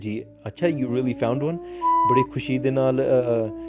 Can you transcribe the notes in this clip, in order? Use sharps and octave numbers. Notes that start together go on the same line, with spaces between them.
B5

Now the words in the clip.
Ji. Acha, you really found one? Bade khushi de naal, uh, uh,